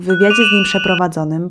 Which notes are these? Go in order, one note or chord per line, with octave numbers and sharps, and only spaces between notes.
F#6
D6 D#7 F7
E7 F#7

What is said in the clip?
w wywiadzie z nim przeprowadzonym